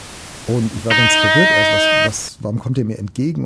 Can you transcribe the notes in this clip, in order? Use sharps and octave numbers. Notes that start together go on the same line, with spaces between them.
D#4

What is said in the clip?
Und ich war ganz verwirrt erst, was, was, warum kommt er mir entgegen?